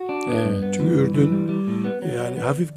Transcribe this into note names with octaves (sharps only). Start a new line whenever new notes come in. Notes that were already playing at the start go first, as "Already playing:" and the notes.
Already playing: F#4
D4
B3
G2
B3
E3
G2
E3
G3
G3
A2
B3
F#3
F#3
B3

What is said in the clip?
evet. Çünkü Ürdün yani hafif